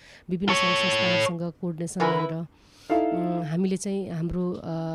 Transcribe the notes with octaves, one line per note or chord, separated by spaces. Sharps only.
A4 C#5
D3 E4 A#4 B4 G#5 B5
D#4 E4 A4 F5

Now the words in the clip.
विभिन्न सङ्घ संस्थाहरूसँग कोअर्डिनेसन गरेर हामीले चाहिँ हाम्रो